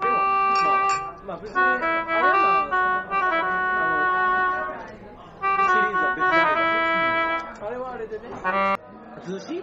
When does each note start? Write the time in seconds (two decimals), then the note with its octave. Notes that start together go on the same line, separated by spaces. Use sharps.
0.02 G4
1.55 F#4
1.82 E4
2.07 E4
2.22 F#4
2.33 G4
2.72 F#4
3.11 G4
3.21 F#4
3.31 E4
3.42 F#4
5.42 G4
5.58 G4
5.68 F#4
5.93 F#4
6.20 F#4
6.31 E4
6.44 D#4
6.55 E4
8.44 F#3
8.51 G3